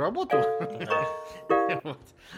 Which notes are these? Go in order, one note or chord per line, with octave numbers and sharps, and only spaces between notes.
F#4 A4 D5 F5 G#5
A#4 D#5 G5 A#5 C#6
E4 G4 A#4 D5 F5